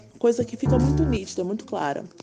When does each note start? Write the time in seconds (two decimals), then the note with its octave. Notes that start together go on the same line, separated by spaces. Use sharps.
0.66 D2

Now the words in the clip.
coisa que fica muito nítida, muito clara.